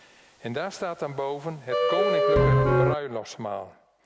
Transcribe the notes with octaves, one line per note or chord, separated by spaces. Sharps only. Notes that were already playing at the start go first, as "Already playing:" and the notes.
B4 D5
G#4
C3 C5
C#4 F#4